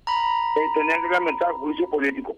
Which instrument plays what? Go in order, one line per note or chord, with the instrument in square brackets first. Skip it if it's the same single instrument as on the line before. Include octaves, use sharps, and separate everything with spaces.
[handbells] A#5 B5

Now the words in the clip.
eh, tener reglamentado el juicio político.